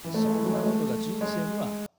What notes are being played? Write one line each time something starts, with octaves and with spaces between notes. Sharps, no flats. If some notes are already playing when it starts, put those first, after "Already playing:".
E3
A3
G#3
E3
F#3
G#3
A3
G#3